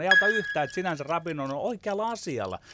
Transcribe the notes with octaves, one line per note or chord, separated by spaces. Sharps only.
G#6